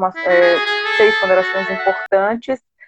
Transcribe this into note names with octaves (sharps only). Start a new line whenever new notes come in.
E4
F#4
G#4
G#4
G#4
A4
F#4
A4
E5
F#5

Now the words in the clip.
é, fez ponderações importantes